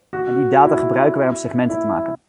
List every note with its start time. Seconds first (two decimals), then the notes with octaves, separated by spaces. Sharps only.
0.13 F#4
0.65 E4
1.69 E4